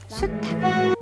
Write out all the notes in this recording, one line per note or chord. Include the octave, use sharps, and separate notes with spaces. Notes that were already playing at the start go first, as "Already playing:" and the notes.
A2 E3 G#3
F#4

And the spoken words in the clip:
수탉.